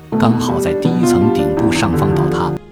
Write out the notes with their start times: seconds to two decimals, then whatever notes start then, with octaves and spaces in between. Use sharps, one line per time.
0.12 B2 A3
0.31 B2
0.48 G3
0.67 D4
0.85 B2 B3
1.03 F4
1.21 G3 D4
1.39 D4
1.57 E2 E4
1.75 E2
1.93 D3 G4
2.11 F3
2.29 D3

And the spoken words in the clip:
刚好在第一层顶部上方倒塌。